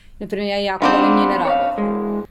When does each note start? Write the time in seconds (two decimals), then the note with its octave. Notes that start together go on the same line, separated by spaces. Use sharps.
0.82 B3 C4 D4 D#4 F4
1.45 C#5 D5 F5
1.78 E3 G#3